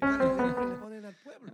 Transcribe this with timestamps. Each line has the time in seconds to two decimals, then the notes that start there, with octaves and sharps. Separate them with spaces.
0.02 C#4
0.20 C4
0.39 B3
0.57 B3